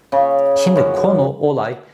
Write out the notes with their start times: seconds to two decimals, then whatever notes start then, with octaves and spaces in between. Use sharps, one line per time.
0.12 C#3
0.76 F#2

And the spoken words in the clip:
Şimdi konu, olay